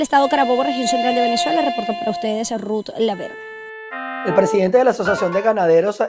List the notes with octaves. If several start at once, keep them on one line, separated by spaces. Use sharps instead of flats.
F4 F5
A4
C4 D#5 F5
A4
A#4 E5 B5 F6 F#6
C5 C#5 A#5
C#5 A5 A#5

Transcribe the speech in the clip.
estado Carabobo, región central de Venezuela, reporta para ustedes Ruth Laverde. El presidente de la Asociación de Ganaderos